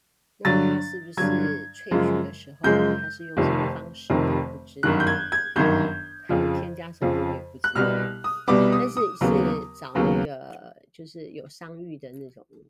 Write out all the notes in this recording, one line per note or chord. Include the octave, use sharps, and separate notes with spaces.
G2 D3 F#3 A6
G2 D3 F#3 G#6
F#2 C#3 F3 G#3
F#2 C#3 F3 G#3 G6
F1 F2 C3 D#3
F1 F2 C3 D#3
G1 F#2 D#3 F#6
G6
G#6
G#6
G1 F#2 D#3 G6
F2 C#3 F3
F2 C#3 F3
F#6
C2 B2 G3 B3 F6
D#6
C2 B2 G3 B3 D6
D#6
D#6
D#2 C#3 F#3 B3
D#2 C#3 F#3 B3